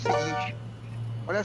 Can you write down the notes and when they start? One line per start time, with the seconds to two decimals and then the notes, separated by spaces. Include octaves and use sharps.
0.05 A#4
0.09 F#5
0.13 D5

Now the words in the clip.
seguinte: olha